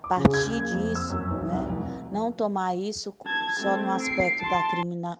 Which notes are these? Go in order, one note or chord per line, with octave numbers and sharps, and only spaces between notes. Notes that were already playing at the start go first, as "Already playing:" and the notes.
D6
C#3
G#6
A#3
F2
E6
F#2
B1
C2
F1
A5 G#6
A3 C4
C7 D7
A5 C6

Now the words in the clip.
partir disso, não, é? não tomar isso só no aspecto da, crimina,